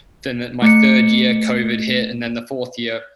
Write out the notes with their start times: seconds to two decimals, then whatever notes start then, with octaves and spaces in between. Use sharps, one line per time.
0.62 A3 C#7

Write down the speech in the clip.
Then my third year, COVID hit, and then the fourth year,